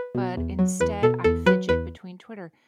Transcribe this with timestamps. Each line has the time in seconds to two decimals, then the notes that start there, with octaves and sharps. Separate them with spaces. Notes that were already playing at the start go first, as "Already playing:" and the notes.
Already playing: B4
0.15 B2
0.37 E2
0.59 F#3
0.80 E2 B4
1.02 B2 A4
1.24 E2 A4
1.46 F#3 B4
1.69 E2 B4